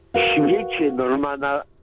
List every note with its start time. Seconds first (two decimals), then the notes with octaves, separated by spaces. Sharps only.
0.14 F#4 A#4 B4 F5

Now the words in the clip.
świecie Normana